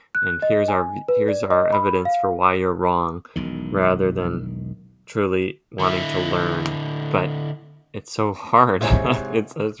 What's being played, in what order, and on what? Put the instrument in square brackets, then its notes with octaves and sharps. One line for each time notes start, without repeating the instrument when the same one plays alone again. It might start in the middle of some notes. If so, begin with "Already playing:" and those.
[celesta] F#6
D#5
G#5
B4
D5
D#5
B5
F5
[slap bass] E1 B1 D#3
[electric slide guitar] D3 E4
[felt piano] G#2 C3 E4 C5 C#5 G#5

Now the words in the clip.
And here's our here's our evidence for why you're wrong rather than truly wanting to learn. But it's so hard. It's, it's